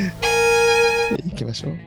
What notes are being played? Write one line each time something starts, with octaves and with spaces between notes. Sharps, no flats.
A#4 G#5